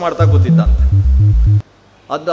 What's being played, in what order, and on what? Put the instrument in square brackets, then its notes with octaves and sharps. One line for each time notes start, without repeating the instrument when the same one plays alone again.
[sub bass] G#2
F#2
E3
A#1
C2
G2
C2
G#2
A1
G#2